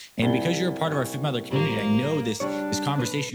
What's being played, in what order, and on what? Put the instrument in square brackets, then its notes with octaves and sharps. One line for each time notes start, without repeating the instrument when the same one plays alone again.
[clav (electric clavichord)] C2 [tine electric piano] G2 [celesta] F4 B5 G7
[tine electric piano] G#5 C#6
[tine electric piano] A1 G3 [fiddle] A#3 [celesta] F4 G4 C5
[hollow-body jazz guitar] C#2 G3 C#5 [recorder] D4
[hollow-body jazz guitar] B1 B4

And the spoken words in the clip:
And because you're a part of our Fit Mother community, I know this, this conversation